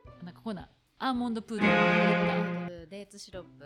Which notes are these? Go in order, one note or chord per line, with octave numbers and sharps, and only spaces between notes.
F3 G#3